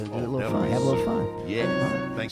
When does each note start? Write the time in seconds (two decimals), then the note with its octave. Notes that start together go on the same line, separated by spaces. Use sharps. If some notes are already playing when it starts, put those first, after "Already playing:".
Already playing: D#4 G#4
0.47 G#2 F3 A#3 A#4
1.58 C#2 C3 F#3 C4 D#4 C#5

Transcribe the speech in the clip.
do Oh, a little fun, have a little fun. Yes. All right. Thank